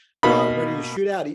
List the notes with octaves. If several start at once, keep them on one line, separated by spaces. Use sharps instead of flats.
B2 A#3 D#4 B5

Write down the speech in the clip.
uh, ready to shoot out.